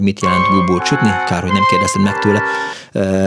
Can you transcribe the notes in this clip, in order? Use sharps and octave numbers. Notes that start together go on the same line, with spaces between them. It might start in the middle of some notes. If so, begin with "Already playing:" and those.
G3 C5 C#5 C6 C#6
C4 F#4 A4 F#5 G#5
C5 C6
C#4 G4 A#4 B4 A5